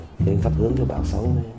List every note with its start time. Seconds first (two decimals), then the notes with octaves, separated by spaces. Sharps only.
0.20 F#2 A2 E3
0.42 C#2 D#3
0.69 C#2 C3 C#4 D4
0.96 B1 E2 D4
1.25 F2 C#3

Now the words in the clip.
anh Pháp Hướng cho bảo xong